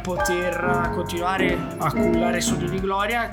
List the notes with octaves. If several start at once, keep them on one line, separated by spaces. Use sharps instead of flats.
D5 G#5 D6 G6
F#1 C#2
C3 E3 F3 G#3 D4
E6
A#1 G#3 A#3 E5 C7
D2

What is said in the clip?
poter continuare a cullare sogni di gloria.